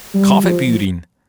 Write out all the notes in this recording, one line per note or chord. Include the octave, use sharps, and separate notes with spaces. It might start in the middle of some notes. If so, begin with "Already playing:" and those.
G3
F3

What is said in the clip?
Kaffeebäuerin,